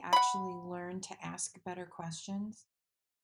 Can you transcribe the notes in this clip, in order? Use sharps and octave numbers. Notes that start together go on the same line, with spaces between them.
F#5 B5